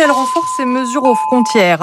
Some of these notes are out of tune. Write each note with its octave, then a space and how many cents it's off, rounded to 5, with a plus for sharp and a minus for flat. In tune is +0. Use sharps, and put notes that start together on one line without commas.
C6 -45
A5 -25